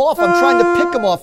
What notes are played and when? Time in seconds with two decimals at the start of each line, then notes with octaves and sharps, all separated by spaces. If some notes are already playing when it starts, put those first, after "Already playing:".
0.18 F4